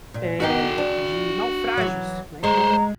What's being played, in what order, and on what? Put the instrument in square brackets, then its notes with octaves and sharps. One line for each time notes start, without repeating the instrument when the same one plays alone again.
[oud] A#2
[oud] B3 D#4 A#4 [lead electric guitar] F#4 G5
[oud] D4
E3 F#3
[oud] G#3 [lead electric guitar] C5 C#5 [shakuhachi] A#5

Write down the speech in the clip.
é, de naufrágios. Né? Então,